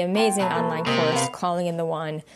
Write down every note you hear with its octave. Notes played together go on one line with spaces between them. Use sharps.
A#3 F4 G5
B2 F#3 A3
A#3 A4
C3 G#3 A#3 C4
B3 F5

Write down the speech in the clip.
amazing online course, Calling in the One